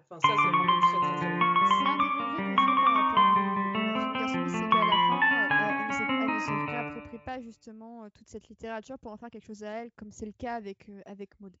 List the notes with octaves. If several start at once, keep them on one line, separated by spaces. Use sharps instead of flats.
D3 C6
D6
F3
C#6
F3 C6
F3 C6
D3
F3
A#3 C#6
C#6
G3
C6
C#4
C#6
C#4 D6
A#3
G3
C4 C#6
D6
C4 C#6
D6
D#4 C#6
G3 C6
G3
G3
A3
C4
C4
F3
A3
F3 C#6
C6
F3 B5
C#4
A5
C#4
D3 G#5
C#4
C#4
C4
D#4
D3
D3